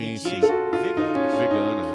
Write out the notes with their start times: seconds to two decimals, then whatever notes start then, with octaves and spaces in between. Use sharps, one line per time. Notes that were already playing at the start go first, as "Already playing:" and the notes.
Already playing: C#4
0.25 F4
0.43 A4
0.49 F#4
0.73 F4
0.97 D#4
1.15 C#4
1.33 C#4
1.51 D#4